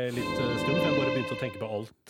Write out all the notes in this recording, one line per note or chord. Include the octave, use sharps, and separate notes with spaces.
G#1 E2 D4 C5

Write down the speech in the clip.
litt eh, stum, for jeg bare begynte å tenke på alt.